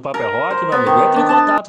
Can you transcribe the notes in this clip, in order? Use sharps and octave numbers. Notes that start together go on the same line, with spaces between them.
A#4
C5
B3
D#3
D4
A5